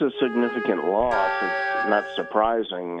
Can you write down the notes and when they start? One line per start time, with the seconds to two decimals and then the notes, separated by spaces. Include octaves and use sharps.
0.13 G#4
1.11 G4 A4 A#4 C#5 F5 G#6